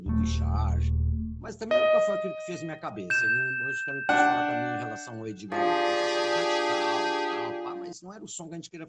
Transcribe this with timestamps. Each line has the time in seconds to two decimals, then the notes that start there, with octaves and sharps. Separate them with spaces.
0.06 D#1 A3
1.71 D#5
3.10 G6 E7
4.09 D4 F#5
5.52 F3 D4 G4 G#4